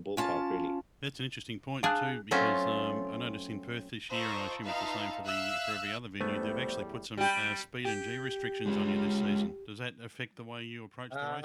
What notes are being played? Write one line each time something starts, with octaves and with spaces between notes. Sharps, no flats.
C#4 F4 A5
D4 G#4 F5 A5 F#6
F#3 A3 C4 C#4 F4
F4 A4 C5 D#5 A#5 C#6
D#4 F4 B4 E5 F5 A5
E5 F5 E6 F#6
E2 A2 G3 A3 B3 C5 G#5
G3 G4
G4
G#3 F4